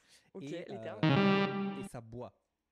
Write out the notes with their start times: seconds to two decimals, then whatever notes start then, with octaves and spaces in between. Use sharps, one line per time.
1.03 D#3
1.10 C#3
1.16 G3